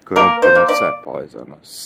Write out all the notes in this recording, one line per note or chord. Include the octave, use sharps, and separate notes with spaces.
A#3 A#4
C5
A#3
D5